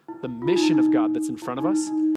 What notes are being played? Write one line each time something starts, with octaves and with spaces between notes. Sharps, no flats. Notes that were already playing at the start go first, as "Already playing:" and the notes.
E4
F4
E4
D#4
E4
D#4
E4
D#4
E4
D#4